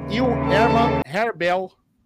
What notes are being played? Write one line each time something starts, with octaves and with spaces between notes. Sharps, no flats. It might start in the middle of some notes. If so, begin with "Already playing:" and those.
Already playing: D#2 C#3 E3
A4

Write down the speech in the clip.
e o Herman Herbel